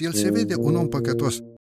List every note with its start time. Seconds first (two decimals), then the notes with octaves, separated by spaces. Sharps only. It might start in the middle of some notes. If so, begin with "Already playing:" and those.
0.14 G#2
0.54 A#2
0.94 A#2